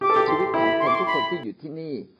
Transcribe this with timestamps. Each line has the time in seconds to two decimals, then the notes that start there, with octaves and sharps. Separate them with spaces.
0.01 G4 D6
0.10 A4
0.16 G4
0.27 G4 C6
0.54 E4 B5
0.80 C6
0.87 D6
0.95 C6
1.06 B5